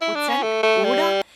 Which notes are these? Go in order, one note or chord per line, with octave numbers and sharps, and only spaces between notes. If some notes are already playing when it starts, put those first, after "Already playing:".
E4
D4
C#4
A3
A3
G3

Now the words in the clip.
Prozent oder